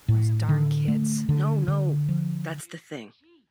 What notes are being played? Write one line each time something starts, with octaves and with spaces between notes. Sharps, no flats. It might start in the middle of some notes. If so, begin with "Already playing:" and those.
A2
D3
A3
D3
D3
F3